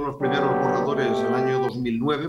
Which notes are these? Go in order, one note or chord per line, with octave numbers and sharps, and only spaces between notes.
D3 F#3 B3 G4
B2 A3 G4